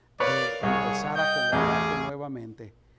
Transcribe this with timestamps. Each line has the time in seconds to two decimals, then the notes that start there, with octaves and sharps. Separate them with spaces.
0.20 A#4 B4 C#5 D5 F5
0.63 C2 G#4 C#5 C#6
1.16 D#5 G5 G6
1.52 A1 E2 G#4 C#6 D6